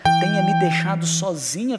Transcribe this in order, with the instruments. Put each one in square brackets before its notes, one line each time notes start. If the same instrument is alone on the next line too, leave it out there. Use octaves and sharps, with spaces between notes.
[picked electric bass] E3 [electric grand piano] G5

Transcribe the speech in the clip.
tenha me deixado sozinha